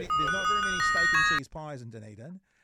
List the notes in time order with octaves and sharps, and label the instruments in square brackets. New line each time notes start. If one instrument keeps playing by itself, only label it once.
[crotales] D#6
F#6
D#6
F#6
D#6 A#6
F#6 A#6
C#6 G#6